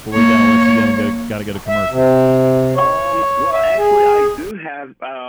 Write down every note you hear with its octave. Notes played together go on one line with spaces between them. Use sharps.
A#3 C#5
E5
C3
C#5
E5
G#4